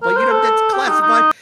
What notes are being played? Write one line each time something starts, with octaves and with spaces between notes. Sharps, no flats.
A#4
C5
A4
G4
D#4
D#4